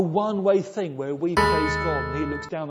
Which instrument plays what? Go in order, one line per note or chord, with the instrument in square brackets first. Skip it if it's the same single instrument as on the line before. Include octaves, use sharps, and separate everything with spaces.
[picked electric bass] D#2 D#3 [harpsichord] G#3 [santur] A4 [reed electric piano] B5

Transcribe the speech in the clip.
one way thing where we praise God and He looks down